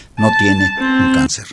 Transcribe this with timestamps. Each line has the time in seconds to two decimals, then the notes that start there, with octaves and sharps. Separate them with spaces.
0.20 A5
0.79 C4